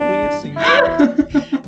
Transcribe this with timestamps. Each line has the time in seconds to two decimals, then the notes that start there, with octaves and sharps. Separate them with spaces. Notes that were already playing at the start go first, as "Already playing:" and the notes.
Already playing: D4
0.56 E4